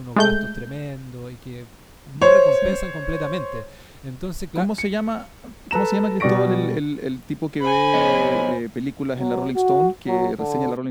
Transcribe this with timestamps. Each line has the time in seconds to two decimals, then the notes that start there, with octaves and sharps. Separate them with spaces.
0.16 G#3 A3 G6
2.22 C5 C#5
4.78 C#7
5.71 A4 B4 A#5 E7
6.20 B2 G3 D5 C#6 A#6 D7
7.61 C5 G#5 B5
7.94 B3 C#5 D#5
9.19 F#3
9.56 F#4
10.07 F#3
10.39 D3